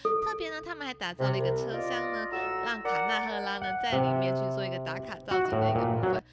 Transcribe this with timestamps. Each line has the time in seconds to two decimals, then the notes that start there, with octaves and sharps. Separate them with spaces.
0.05 A4
1.19 C3
1.39 C2 C3
1.72 F4 D5 D#5
2.32 A2 F4 F#4 A4 A#5 E6
2.84 A#4 D5 F#5
3.62 F#5
3.93 C3
5.31 F#4
5.52 A2
5.75 A#2
6.03 F#3